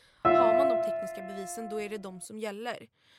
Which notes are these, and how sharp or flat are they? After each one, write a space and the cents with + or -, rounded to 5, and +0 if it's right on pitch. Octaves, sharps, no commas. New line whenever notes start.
F4 +0 E5 +0